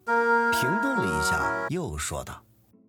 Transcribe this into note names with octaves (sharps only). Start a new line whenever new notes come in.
A#3 A#4
E4
F#3
C#4 E4